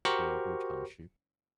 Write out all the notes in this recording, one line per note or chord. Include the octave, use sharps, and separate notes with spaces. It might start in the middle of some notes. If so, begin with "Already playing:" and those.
F#4 G4 A#4 C5 A#5 C#6